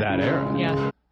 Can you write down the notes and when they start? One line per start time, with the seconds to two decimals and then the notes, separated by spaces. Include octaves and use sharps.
0.10 C#3
0.27 G#3
0.46 C#3
0.64 G#3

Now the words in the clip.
that era. Yeah.